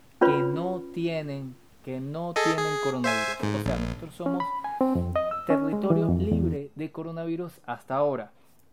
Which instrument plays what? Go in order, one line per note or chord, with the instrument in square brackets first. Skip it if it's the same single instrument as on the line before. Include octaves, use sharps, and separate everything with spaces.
[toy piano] C#4 F4 B4 C#5 B5
[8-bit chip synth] G#4 A4 D#5
G#4
C5 E5 G#5
G#2
A#1
[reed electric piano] C#4
B5
G#5
C4
F2
D#5
E6
C#4
G#3
E3
F2
E2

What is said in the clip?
que no tienen que no tienen coronavirus. O sea, nosotros somos territorio libre de coronavirus hasta ahora.